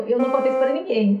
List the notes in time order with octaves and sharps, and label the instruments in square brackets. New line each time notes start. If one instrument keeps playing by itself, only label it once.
[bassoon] C4